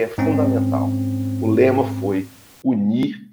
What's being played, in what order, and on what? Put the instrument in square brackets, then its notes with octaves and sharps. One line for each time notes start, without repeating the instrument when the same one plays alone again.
[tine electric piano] G#2 C4 C#4